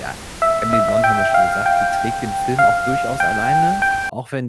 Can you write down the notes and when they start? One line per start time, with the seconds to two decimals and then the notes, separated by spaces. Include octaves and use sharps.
0.42 E5
0.73 E5
0.88 E5
1.04 G5
1.34 F5
1.66 G5
2.59 F5
3.20 G5
3.82 G5